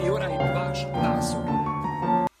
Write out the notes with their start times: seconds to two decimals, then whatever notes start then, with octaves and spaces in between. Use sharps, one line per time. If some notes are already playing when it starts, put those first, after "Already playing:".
Already playing: C#2 C#3 F3 C#4 D5
0.30 G5
0.40 D2 C#3 G3 F5
0.94 E2 C#3 F3 A#3 D4 G5
1.48 D2 D3 A3 A5
1.66 C#6
1.84 A#5
2.02 F3 A#3 C#4 A5